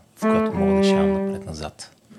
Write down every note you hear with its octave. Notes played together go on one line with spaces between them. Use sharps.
A3
G3